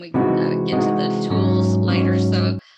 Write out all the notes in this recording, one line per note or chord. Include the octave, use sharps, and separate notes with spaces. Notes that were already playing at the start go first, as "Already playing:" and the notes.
C3 E3 G#3 D#4 F#4
C3 E3 G#3 D#4 F#4
G#2 F#3 C#4
G#2 F#3 C#4